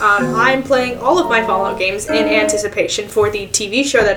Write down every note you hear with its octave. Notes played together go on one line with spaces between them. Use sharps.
F2 G#2 D#3 A#3 B3 F#4
B1 F#2
F#3 A3 A#5
G#2 D4 D#4 D#5 G6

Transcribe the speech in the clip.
um, I'm playing all of my Fallout games in anticipation for the TV show that